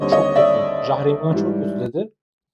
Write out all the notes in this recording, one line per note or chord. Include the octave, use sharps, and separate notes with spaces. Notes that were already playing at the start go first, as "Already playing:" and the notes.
Already playing: D#2 D3 G3 C4 C#5 D#5
C#5 D#5
D5 E5
G#2 E3 G3